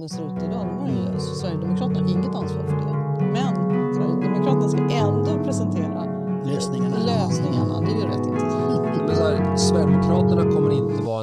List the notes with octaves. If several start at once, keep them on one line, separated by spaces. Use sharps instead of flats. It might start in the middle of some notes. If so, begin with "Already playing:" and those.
B2 F#3
E2
B2 F#3
F#2
D3
F#3
F#2
D3 F#3
F#2
D3 G#3
F#2
D3 G#3
C#3
F#3 B3
C#3
F#3 B3
D3
G#3 B3 E4 G#4
D3
G#3 B3 E4 G#4
G#2
F#3 A3 D4
G#2
F#3 A3 D4
C#3
F#3 C#4 F#4
C#3
F#3 C#4 F#4
G#2
E3 G#3 B3 F#4
G#2
E3 G#3 B3 F#4
B2
A3 C#4 G#4
B2
A3 C#4 G#4
F#2
C#3 F#3 C#4 E4
F#2
C#3 F#3 C#4 E4
A2
G#3 D4 G#4
A2
G#3 D4